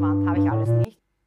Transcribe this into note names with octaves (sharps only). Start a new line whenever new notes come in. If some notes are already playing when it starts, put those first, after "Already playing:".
Already playing: G2
G2
A2
A#2